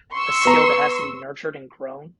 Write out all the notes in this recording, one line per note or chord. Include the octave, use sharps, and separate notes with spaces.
C6 C#6 E6
B3 A#5